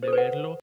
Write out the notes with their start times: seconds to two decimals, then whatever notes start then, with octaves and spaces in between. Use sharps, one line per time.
0.03 C5
0.08 A4
0.13 B4
0.18 F#5